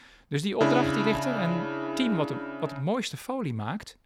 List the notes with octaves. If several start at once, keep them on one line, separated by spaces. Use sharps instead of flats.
C#3 D4 E4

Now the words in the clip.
Dus die opdracht die ligt er en het team wat, wat het mooiste folie maakt,